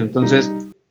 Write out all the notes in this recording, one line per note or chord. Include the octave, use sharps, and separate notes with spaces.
G3 D#4